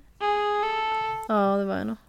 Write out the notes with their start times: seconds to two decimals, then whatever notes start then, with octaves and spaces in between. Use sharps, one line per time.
0.21 G#4
0.63 A4